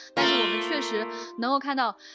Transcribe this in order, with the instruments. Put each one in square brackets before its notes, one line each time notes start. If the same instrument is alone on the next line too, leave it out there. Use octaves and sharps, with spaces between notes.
[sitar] A3 A#3 [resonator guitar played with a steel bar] F4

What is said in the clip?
但是我们确实能够看到